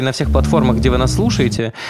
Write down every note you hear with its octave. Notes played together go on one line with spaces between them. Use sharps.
D2
B1
G#2